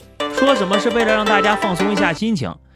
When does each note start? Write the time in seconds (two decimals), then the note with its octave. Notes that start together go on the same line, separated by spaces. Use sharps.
0.20 D3 D5
0.37 C5
0.47 G3 D5
0.56 C5
0.73 D3 D5
0.91 D5
1.00 G3
1.08 C5
1.26 D3 A4
1.44 G4
1.52 G3
1.62 E4
1.79 D3 D4
1.97 D4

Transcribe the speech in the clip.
说什么是为了让大家放松一下心情，